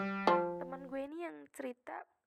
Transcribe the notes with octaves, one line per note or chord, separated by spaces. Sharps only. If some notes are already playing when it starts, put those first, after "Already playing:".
Already playing: G3
F3